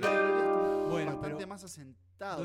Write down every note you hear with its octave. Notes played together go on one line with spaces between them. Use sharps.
G3 D#4 F4 G4